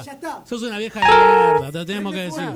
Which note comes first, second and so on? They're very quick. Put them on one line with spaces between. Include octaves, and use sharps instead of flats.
A#5 G#5 A4 A#4